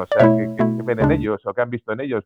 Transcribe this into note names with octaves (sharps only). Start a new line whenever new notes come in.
D5
B2 A3 E4 C#5 E5
B2 A3 E4
D2 C#3 G#3 D4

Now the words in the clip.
O sea, ¿qué, ¿qué, ven en ellos o qué han visto en ellos?